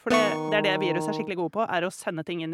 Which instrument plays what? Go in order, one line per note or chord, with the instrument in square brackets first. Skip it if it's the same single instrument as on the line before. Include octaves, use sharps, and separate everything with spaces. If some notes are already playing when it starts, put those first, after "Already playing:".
[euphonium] D#3 [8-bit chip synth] B3 C#6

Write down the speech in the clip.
For det, det er det viruset er skikkelig gode på, er å sende ting inn